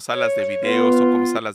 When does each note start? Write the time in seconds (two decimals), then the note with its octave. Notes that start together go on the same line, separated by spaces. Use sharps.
0.11 C#5
0.63 B3 F4